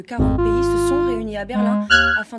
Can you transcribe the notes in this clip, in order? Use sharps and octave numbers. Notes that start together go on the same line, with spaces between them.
G#1 F2
F4
G#3
D#2 F6 F#6 G#6